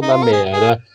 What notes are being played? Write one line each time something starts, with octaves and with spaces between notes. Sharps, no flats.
D#4
F4
A#4
G#4
G#4